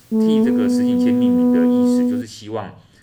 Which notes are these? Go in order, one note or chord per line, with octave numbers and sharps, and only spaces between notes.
A3
B3